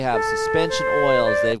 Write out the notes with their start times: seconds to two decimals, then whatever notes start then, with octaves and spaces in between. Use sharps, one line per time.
0.13 A4
0.69 C5
1.25 D5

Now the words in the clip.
have suspension oils, they've